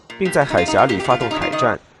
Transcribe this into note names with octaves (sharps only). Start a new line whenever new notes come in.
A#2
A#2 G4
G3
D#4
G3 F4
D#4
A#3
F4
A#2 G4
G4
A#2
F4
G3 F4
D#4
D#3
F4
D#3 D#5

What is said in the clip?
并在海峡里发动海战，